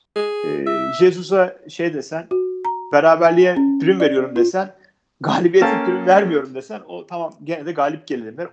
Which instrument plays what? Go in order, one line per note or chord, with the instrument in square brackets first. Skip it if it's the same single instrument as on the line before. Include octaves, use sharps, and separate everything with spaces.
[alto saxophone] G#4
E5
[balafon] F#4
A#5
G#5
C#4
D5
F4
[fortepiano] A#3 C#4 A4 F5 G5 A5